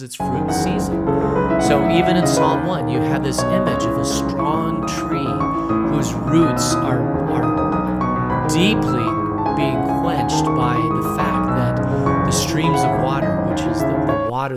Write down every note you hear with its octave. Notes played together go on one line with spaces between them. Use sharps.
F#1 G#5
D#3
E2 F#5
F#1
C#2
E3
C#3 A4
C#2 A4
B1 B4
E3 E5
F#5
A2 E5
B1 F#5
E5
D#2 F#5
E5
E3
C#3 D#5
D#2 B4
D#2
D#2
D#3
D#3
B1
B1
B2 C#5
B2 D#5
C#2 C#5
E3
C#3
C#2
B1
E3 C#6
A2 C#6
B1
D#2 D#6
E3 D#6
C#3 E6
D#2 D#6
A1 C#6
E3
A2 D#6
A1
B1
B1
B2 D#6
B2 D#6
D#2 E6
E3 D#6
C#3
D#2
E1
D#3
D#2 D#6
E1 D#6
B1 D#6
B1
B2 C#6
B2
G#1 B5
D#3
G#2
G#1
G#1 E6
D#6
E3
C#6
G#2
G#1
A5
C#2 G#5
E3 E5
C#3 F#5
C#2 G#5
D#2 F#5
D#2 G#5
D#3 A5
D#3 C#6
G#1 C#6
E3 C#6
G#2 D#6
G#1 D#6
B1 C#6
B1 D#6
B2 E6
B2
F#1
C#3
E2 C#6
F#1
D#2
E3
C#3 B5
F#5
D#2
E5
G#1
E3
F#2 D#5
G#1
D#2
E3
C#3 E5
D#2
C#5